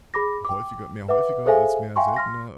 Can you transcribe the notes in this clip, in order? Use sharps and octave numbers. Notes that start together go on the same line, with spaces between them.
G#4 B5 D6 A#6
G5 D6
B4 E5 F#5 D6
G#4 A4 C5 E5 F5 G#5
E5 F5 G5 G#5 C6 C#6
C6 F6 A#6